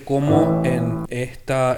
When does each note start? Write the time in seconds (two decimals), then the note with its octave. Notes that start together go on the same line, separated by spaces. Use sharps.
0.22 D5
0.27 A1 A2 E3 B4 E5